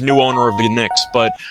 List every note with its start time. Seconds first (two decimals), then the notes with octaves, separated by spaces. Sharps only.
0.10 F5
0.33 A#5
0.91 F#5